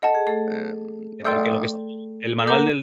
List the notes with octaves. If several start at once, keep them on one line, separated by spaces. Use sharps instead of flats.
A4 D#5 F#5 A5
G#4
A3 A4
A3 A4 D5 G5 C6 E6 G6
A4
A#3 A#4 F#5 A#5 D6 G6